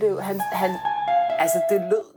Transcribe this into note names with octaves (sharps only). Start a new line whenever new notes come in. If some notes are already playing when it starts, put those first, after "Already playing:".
Already playing: C#2
G#5
A5
G#5
F5
E5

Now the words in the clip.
det jo, han, han, altså det lød